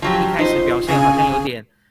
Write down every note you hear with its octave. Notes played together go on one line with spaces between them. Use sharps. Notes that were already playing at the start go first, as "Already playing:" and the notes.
F3 F#3 G4
D#4 F4 C5
C#3 G#4 G#5